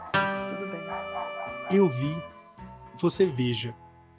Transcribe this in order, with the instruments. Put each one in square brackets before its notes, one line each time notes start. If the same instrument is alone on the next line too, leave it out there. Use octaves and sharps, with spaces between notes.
[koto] G3 [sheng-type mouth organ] D5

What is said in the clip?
Tudo bem. Eu vi, você veja.